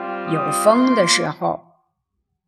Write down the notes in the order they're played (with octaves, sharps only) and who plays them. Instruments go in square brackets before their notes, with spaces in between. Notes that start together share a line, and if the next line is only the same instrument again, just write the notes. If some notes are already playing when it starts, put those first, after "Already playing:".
Already playing: [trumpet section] G3 C4 F4
D#6
A#3 F4 C6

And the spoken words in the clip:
：“有风的时候。”